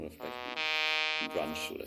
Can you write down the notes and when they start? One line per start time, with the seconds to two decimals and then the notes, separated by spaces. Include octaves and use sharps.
0.20 B2
0.56 D#3
1.29 D#3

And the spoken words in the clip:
oder vielleicht ein, ein Brunch oder